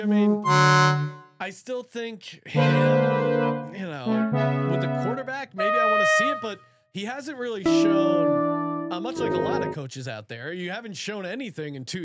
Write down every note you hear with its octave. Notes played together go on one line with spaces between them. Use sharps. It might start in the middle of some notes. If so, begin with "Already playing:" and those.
G#3
D3 F#3 C6
D3 A#3 B4 C5
A3 C#4
C#3 B3 E5
D#5
E3 D4 E4 D5
G#1 F#2 D#4